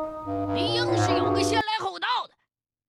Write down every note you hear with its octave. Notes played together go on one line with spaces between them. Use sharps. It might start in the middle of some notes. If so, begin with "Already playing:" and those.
Already playing: D#4
G2
G2
A#2
A2 F4
G#2
G2 F#4
G2
G#2 G#4
G2 G4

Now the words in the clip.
理应是有个先来后到的。